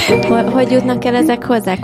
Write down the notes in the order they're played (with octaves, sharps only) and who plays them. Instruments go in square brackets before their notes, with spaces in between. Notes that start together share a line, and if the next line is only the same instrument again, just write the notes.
[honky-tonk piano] C2 B2 A#4 D7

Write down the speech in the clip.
Hogy, hogy jutnak el ezek hozzák?